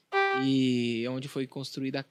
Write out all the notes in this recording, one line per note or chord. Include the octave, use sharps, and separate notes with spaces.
G4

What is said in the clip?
e onde foi construída.